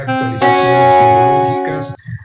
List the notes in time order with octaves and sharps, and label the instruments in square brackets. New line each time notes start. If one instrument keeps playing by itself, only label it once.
[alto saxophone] C4
[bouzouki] C#4 [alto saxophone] F#4